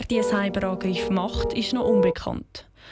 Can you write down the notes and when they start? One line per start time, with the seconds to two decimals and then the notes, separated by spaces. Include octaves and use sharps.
0.11 B2 G3 A#3 A4 B4
0.95 G#4 A#4
1.37 G#4 A#4
1.78 F2 D3 F3 A4 B4